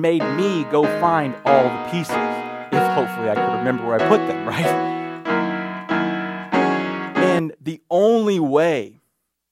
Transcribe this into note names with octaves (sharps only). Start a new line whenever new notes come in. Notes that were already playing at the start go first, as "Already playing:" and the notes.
D#3 G#3 D#4
D#3 G#3 D#4
B2 A#3 D#4 G#4
B2 A#3 D#4 G#4
F#3 B3 F#4 A#4
F#3 B3 F#4 A#4
E3 B3 F#4 C#5 E5
E3 B3 F#4 C#5 E5
F#2 D#3 A#3 E4
F#2 D#3 A#3 E4
E2 D#3 F#3 C#4 G#4
D#3 F#3 C#4 G#4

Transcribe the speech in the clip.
made me go find all the pieces. If hopefully I could remember where I put them, right? And the only way